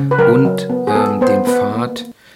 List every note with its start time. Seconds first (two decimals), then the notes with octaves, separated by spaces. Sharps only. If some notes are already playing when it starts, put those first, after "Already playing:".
Already playing: C#3
0.11 B4
0.18 F#3 A#4
0.45 F#3
0.70 B3
0.87 G#4
0.95 B3 A4
1.21 B3 C5
1.47 B3 B4
1.73 A#3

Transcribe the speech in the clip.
und ähm, den Pfad